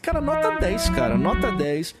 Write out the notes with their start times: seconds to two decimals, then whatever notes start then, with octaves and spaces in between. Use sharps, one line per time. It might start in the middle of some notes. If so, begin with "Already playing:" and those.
0.12 E3 D#4
0.61 F#3 E4
0.85 F#3
1.09 G3 F#4
1.33 F#3